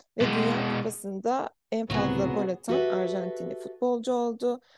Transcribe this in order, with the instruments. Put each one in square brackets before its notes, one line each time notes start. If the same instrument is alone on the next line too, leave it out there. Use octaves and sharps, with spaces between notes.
[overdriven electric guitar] B2 G#3
[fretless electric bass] C#2 A2 [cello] C3 [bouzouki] F#3 F#4 G#4 [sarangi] B3
[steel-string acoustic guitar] F#4 G4 A4 B4 E5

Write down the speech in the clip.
ve Dünya Kupası'nda en fazla gol atan Arjantinli futbolcu oldu.